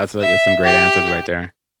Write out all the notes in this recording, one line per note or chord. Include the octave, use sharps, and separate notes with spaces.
E5
G4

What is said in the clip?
That's like some great answers right there.